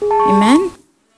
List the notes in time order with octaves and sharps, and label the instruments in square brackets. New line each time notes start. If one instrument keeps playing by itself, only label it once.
[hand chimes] G#4
A5
C#6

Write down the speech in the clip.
Amen?